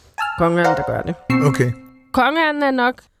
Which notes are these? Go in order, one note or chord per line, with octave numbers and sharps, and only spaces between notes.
G#5 A5 E6 F6
C5 D5 F5 F#5 A#5
B2 C4 C#6 E6 C7